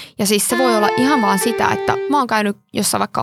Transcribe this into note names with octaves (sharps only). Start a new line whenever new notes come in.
F4
A4
G4